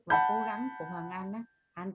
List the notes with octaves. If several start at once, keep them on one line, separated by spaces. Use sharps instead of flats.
F#5 A5 B5 G6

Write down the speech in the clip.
và cố gắng của Hoàng Anh á anh